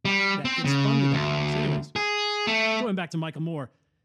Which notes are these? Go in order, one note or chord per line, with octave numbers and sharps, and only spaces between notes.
G3
C4
C#3
D2
G#4
A3